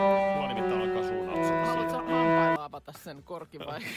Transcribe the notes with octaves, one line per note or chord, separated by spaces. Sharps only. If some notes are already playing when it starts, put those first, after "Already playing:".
Already playing: G3
F#3
E3
E3